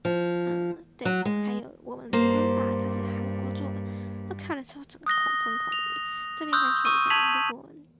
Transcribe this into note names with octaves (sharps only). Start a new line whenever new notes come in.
F3
F#3
G#3
G2 A#3 C5
D#6 F#6 A#6 G7
F7
C6 C#6 D#6 E6 F#6 G6
C#6 D#6 E6 D#7 G7
A5 G#6 B6 D#7 F7 F#7